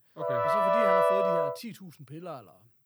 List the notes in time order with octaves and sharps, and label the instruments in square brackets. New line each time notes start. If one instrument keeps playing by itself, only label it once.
[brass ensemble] B4 D5 E5